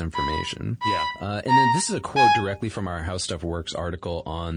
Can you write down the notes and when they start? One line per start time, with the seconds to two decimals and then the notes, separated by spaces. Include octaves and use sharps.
0.15 B5
0.82 B5
1.49 A#5
2.17 G#5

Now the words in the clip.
information. Yeah. Uh, and then this is a quote directly from our How Stuff Works article on